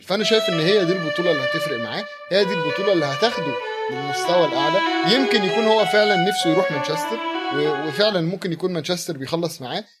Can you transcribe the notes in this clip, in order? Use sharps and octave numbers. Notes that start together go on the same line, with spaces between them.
E5
D5
B4
D5
D5
B4
A4
F#4
E4
E4
F#4
G#4
E5
F#5
C#5
D4
E4
F#4
G#4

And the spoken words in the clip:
فأنا شايف إن هي دي البطولة اللي هتفرق معاه. هي دي البطولة اللي هتاخده للمستوى الأعلى. يمكن يكون هو فعلا نفسه يروح مانشستر وفعلا ممكن يكون مانشستر بيخلص معاه.